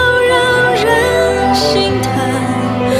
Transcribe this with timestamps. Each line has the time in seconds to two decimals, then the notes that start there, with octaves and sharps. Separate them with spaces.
0.04 C5
0.29 F4
0.42 D2
0.66 F#5
0.85 D3
1.02 E5
1.31 G5
1.61 D3